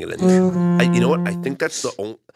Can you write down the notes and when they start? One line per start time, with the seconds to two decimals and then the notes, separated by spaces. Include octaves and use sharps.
0.20 F#3
0.53 F3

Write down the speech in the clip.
It ended. I, you know what? I think that's the only.